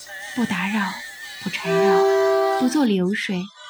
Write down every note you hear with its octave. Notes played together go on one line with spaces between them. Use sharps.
E4 G4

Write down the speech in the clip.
不打扰、不缠绕，不做流水，